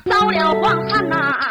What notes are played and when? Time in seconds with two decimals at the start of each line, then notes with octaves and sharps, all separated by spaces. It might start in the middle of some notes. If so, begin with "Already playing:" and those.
0.06 F#4
0.21 G3
0.35 E5
0.52 A4
0.68 C3
0.96 C#4
1.13 E3